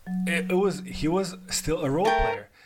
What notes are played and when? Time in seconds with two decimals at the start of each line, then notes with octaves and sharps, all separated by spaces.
0.07 F#3
2.05 A3 A#4 G5